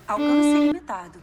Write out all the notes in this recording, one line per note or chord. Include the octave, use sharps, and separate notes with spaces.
D4